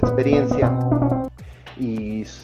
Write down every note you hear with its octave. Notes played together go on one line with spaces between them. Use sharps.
A#2 B3
B3
B3
B2 C4
D4
C#4
C4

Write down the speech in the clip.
experiencia, y